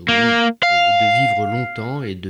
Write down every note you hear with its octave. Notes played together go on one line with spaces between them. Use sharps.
A#3
F5